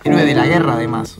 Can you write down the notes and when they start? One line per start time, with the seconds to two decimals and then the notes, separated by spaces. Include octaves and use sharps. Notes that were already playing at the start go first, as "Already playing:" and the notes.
0.06 D3 A3 D4 E4
0.20 D4
0.36 E4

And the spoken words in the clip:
Héroe de la guerra, además.